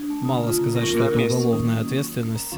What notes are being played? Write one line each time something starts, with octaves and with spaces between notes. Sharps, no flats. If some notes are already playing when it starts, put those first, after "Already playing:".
Already playing: D4
A3
F4
C#4 A#4
A#3
C#4
C#4